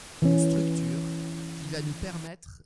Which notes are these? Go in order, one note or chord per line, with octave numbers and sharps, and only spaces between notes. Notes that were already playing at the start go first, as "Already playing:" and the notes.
E3 C#4